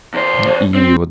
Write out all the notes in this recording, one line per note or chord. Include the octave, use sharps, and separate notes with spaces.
E2 C5
C4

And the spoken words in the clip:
И вот,